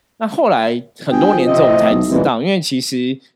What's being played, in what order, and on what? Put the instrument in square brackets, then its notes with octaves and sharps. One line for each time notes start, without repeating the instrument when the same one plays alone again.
[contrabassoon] G1 [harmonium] G#4 G5
[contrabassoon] F3
[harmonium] C3 C4 D#5
[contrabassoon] A2
B1
[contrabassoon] C2 [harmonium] A#2 E3 G#3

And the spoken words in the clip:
那后来很多年之后，我们才知道，因为其实